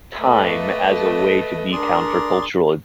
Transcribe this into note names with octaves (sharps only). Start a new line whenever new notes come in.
A3 A#3 B4 D#5
D4 G#4 A#4 D5 C6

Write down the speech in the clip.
time as a way to be countercultural.